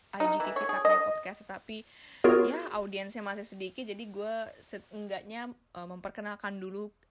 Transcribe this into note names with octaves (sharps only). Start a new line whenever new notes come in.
D#4
E3
C#5
G#4
D#5
B3 F4 F#4 G#4 A#4 C#5